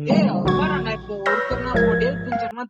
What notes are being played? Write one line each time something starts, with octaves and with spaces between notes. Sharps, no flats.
G#2 E3 G3 A#3
A#1 D3 F#3 F#4 C#6 G#6
B4 C#5 E6 F6 G6 A#6
A#1
G#1 F3 G#3 A#4 G#6
F5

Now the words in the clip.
பாருடா இப்போ ஒருத்தர்னா இப்போ டேவிட் பின்ச்சர்னா